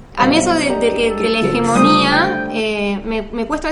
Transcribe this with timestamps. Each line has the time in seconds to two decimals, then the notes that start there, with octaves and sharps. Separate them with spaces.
0.18 B1 G2 C5 F5
0.70 G4 D5 D#5 A#5
1.10 A4
1.42 F#1 F3
1.74 D2 G3 C5 D#6
2.11 G5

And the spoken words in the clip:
A mí eso de, de que, Que- de la hegemonía eh, me, me cuesta a